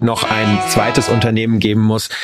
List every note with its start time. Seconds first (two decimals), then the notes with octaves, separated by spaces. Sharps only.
0.16 A3
0.24 G3 E4
0.43 F#3
0.53 F#4
0.63 E3
0.75 D3
0.82 C#3 E4
0.95 C#3
1.02 B2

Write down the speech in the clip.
noch ein zweites Unternehmen geben muss,